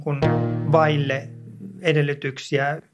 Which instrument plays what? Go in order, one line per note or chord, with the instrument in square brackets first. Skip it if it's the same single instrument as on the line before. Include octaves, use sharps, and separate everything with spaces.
[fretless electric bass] A#2 D#3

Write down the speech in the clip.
kuin vaille edellytyksiä